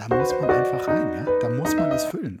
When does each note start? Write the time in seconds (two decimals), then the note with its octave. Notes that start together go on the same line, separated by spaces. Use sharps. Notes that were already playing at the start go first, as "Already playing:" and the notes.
0.11 F#4 C5
0.20 B4
0.30 C5
0.43 D#5
0.49 F#4 D5
0.88 D#4
1.27 B4
1.65 D#4 D#5
1.78 E5
1.91 D#5